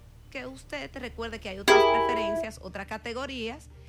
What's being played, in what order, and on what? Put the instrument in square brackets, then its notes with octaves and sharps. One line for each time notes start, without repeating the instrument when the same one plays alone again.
[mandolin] E4 [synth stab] G4 G#4 A#4